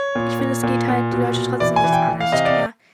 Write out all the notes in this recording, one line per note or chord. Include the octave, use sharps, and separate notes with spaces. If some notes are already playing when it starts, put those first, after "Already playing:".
Already playing: C#5
A#2
A#2
A#2
A#2
B2
B2
E3 D5
G#5
E3
G5
E3
F5
C3 D#5
D5